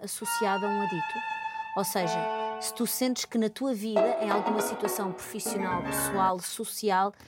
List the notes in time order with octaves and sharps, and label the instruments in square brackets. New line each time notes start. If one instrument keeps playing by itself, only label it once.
[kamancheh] A#5 F6
A5
A3 F#5
[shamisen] E4 G4 E5
E3 F#3 B4
B3 C#4 A#5
A#4 B4
F#4
[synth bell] A3 B3 [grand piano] A#4 D5 F#5
[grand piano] G3 [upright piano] A#4 A5 A#5 [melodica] G5 [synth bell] C7 C#7
[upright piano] C#2 C6 G6
[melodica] G#3 C#4 A5 [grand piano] D#6 G#6 E7
[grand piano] F#6
[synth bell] A#3 A6 [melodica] E4 [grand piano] D5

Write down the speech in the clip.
associado a um adito? Ou seja, se tu sentes que na tua vida, em alguma situação profissional, pessoal, social,